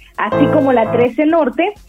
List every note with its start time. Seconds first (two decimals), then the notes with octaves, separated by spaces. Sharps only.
0.32 A1 A2 E3 A3 C5
0.86 A2 E3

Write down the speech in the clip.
así como la 13 norte,